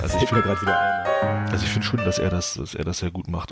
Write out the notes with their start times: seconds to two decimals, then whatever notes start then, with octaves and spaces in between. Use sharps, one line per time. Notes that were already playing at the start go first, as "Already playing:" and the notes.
0.10 D#5 A#5
0.32 D6 E6 G#6 C7
0.67 F5 G5 C6 F#6 G6
1.05 G4 C#5 D#5
1.22 G#2
1.98 D5 E7